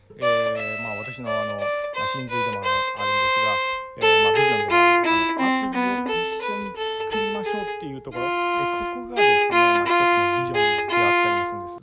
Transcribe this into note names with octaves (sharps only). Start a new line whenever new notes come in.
D5
E5
D5
D5
C5
B4
C5
C5
A4
G#4
F4
E4
C4
B3
A4
B4
A4
A4
G#4
F4
G#4
F4
F4
G#4
F4